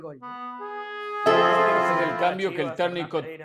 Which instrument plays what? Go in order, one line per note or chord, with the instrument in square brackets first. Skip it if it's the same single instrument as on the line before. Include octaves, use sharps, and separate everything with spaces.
[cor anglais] B3
G#4
[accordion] F3 C4 F4 [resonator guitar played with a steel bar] A4 E5
[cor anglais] E4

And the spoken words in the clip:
gol, ¿no? Yo quiero Ese es el felicitar a cambio que el técnico.